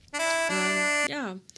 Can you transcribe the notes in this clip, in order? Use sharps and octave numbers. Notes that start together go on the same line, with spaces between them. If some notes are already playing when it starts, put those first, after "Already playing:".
D4
E4
D4